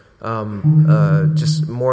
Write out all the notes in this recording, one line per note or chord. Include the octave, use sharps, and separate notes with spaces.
D3 D#3